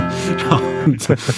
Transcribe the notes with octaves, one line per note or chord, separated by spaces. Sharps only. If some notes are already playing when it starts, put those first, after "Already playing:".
Already playing: F2 A3
C3
F3
C3
F3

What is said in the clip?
然后